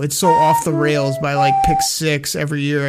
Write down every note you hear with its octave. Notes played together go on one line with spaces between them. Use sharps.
A#5
E4
E5
G5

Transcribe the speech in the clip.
It's so off the rails by like pick six every year.